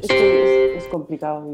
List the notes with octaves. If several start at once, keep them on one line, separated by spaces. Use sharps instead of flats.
G4 C5